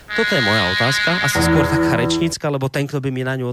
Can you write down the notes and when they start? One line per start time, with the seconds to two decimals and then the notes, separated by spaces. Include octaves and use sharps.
0.10 G#3
1.35 E2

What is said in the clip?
Toto je moja otázka, asi skôr taká rečnícka, lebo ten, kto by mi na ňu